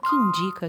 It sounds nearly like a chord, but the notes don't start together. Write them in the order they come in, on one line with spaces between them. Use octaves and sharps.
C6 F6 D#6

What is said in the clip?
que indica